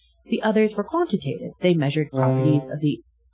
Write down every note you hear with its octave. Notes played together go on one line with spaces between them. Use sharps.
C3